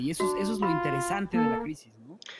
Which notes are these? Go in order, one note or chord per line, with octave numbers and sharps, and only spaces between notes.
D4 F#4
F4 B5
A#3 A4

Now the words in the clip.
y eso es, eso es lo interesante de la crisis, ¿no?